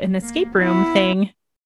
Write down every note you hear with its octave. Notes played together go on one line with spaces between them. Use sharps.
A#3
B3 E4